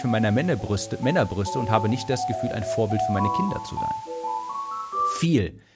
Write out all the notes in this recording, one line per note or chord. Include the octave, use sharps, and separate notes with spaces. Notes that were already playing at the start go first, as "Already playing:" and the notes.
Already playing: F#5
E4 A4 C#5 G5
A5
F#4 C#5 A5
A5
G5
G5
F#5
F#4 C#5 E5
E5
F#5
C#6
E4 B4 D5 B5
A5
A5
E4 B4 D5
A5
B5
C#6
E6
G4 B4 D5 D6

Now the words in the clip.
für meine Männerbrüste, Männerbrüste und habe nicht das Gefühl ein Vorbild für meine Kinder zu sein. Viel,